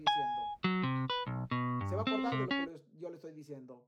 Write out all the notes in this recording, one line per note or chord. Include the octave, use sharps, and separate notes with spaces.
G#5
F#3
C3
B4
B1
B2
G2
C4
C3
C#4